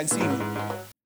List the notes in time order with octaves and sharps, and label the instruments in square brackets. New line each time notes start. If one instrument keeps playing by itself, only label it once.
[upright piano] A#2 [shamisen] E3
[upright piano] G#2 [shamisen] F#3
[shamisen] E3
[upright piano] G#2
[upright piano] G#2 [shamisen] G#3
[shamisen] F#3